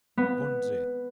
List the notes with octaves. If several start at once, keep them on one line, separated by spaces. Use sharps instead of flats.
B3